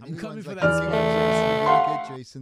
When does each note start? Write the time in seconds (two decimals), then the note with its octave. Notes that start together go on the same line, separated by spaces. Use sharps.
0.62 E2 D5 F6
0.93 A3
1.66 F5 F#5 C6